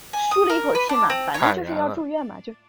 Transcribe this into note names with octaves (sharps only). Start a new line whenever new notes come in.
G#5
D#6
A#4
B4
D4
C4
C#5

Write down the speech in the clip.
舒了一口气嘛，反正就是要住院嘛，就